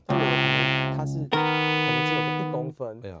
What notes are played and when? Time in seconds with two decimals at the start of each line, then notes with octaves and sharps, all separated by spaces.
0.10 C#2 C3
1.33 D#3 B3 A#4